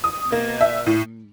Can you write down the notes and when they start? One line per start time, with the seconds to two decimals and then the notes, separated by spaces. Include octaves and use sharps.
0.04 D#6
0.32 A#3
0.61 E5
0.86 A2